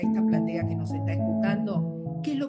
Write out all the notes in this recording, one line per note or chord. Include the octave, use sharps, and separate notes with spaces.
A3
E3
G#2
C#4
A3
E3
E3
C#3